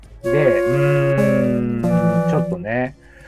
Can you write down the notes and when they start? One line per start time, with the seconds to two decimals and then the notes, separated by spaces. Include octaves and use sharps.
0.24 F4 C#5
0.78 C#5
1.18 G#3 D5
1.84 E3 F3 D5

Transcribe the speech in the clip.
で、うーん、ちょっとね、